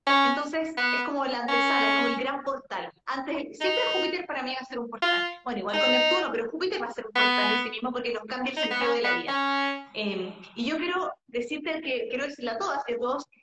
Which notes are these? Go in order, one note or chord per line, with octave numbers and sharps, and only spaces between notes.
C#4
B3
C#4
D#4
F4
D#4
B3
D#4
B3
C#4
B3
C#4